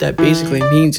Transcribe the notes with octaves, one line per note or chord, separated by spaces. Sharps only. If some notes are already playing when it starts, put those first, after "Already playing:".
E3
D5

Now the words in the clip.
that basically means